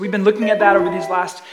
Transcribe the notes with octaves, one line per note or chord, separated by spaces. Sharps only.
B4
D5 D#5
E4 F4 G#5 B5
E5
G4